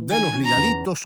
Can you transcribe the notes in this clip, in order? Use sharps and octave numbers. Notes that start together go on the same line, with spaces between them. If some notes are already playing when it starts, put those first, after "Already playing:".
Already playing: E3
D#3 G#5
C#4
A#5
E2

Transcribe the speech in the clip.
de los ligaditos